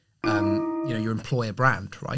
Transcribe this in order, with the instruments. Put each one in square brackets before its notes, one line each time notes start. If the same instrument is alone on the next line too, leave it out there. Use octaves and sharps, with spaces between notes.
[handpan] D#4 [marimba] E4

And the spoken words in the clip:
um, you know, your employer brand, right?